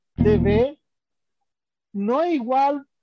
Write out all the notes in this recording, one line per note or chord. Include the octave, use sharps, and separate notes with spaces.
E1 E2 B2 A#3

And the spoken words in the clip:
TV. Não é igual